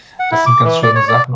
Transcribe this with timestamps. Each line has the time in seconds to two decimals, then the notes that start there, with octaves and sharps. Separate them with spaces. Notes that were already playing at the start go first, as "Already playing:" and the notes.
0.19 F#5
0.32 E4
0.46 D6
0.64 E3
0.83 D5
0.95 C#5
1.08 D5